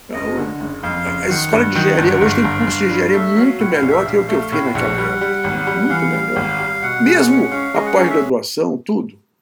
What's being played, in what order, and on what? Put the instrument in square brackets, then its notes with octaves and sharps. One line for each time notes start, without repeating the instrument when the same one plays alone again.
[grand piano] F#1 [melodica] D#5
[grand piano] D3
F#1
[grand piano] F2 [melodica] F5
[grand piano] F#1
[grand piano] D#3 [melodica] F#5
[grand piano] G2
D#3
G1
[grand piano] G1 [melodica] F5
[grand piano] G1
G1
G2
[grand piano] A3 [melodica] E5
[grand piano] F#3 [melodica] F5
[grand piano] A2 [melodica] F#5
[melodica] F5
[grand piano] A#1
[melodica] E5
[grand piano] A#1 [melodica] F5
[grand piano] A3
[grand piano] A2 [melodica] F5
[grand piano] A#1 [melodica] F#5
[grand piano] G3
G3
G#1
G3
[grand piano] E3 [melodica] F5
[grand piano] G3
G#1
G3
[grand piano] B2 [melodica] F#5
[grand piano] G#3
[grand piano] C#4 [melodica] F#5
[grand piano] C#4 [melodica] F5
[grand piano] G#3 [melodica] D#5
[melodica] F#5
[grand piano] C#4 [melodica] F5
[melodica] E5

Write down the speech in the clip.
As escolas de engenharia hoje têm curso de engenharia muito melhor do que o que eu fiz naquela época, né? muito melhor. Mesmo a pós-graduação, tudo.